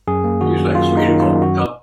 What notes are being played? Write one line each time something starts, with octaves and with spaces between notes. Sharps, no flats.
F#2 G#4
A#3
D#3 F#4
F#2
F#2 F4
A#3
D#4
D#3
F4
F#2
F#4